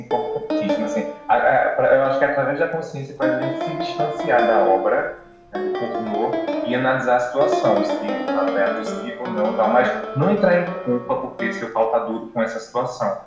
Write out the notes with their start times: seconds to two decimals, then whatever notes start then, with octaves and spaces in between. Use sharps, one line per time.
0.11 A4
0.50 D#4
0.69 D4
2.05 C#4
3.22 D#4
3.42 E4
3.61 F4
3.80 F4
4.00 F4
4.19 E4
4.39 F4
5.55 F#4
5.75 G4
5.94 F4
6.06 E4
6.14 F4
6.33 E4
6.47 D4
6.53 D#4
7.41 F#4
7.52 F4
7.65 E4
7.76 D#4
7.89 D4
8.08 C4
8.28 C#4
8.47 A#3
8.66 A3
8.86 G3
9.25 F#3
9.38 G#3
9.45 G3
9.64 G#3
9.84 A3
10.03 A3
10.22 G3
10.37 G#3
10.51 G3
10.67 F#3
11.39 G3